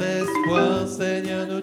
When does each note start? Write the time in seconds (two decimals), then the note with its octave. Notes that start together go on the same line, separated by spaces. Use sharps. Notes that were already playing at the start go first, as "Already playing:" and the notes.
Already playing: D#3 G#3 C#4
0.21 G4
0.28 E4
0.35 D#4
0.44 E4
0.56 G3 B3 G4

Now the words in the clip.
espoir, Seigneur, nous